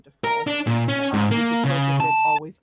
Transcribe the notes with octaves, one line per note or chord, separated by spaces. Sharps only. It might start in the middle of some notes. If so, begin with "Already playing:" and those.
A#4
D4
A#2
C#4
G#2
A#3
C#3
A5